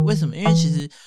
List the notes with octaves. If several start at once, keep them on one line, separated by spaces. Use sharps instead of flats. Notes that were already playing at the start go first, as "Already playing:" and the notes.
Already playing: D#3
E3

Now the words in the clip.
为什么？因为其实